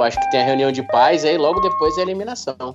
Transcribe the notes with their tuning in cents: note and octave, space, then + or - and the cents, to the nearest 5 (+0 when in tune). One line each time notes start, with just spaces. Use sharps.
G5 +15
D#5 -10
C#6 -40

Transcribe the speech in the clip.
Acho que tem a reunião de pais e aí logo depois é a eliminação.